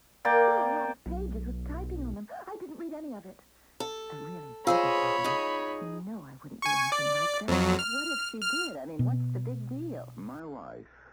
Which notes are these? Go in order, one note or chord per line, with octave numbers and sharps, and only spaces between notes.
A#3 D5 G5
B1
A4
F4 G#4 C5 C#5 D#5 F5 B5 E6
D#4 G#4
G#5 C#6
D5
F2 F#3
F6
F6
B2